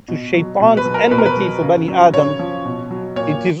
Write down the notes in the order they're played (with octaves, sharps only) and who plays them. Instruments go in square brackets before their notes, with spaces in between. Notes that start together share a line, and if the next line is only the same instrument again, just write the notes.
[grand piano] B2
F#3
B2
B4
F#3
A#4
B2 B4
A#4
B4
F#3
C#3
F#3
C#3 C#5
F3
B2
F#3
A#2 C#5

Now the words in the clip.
to shaitan's enmity for Bani Adam, it is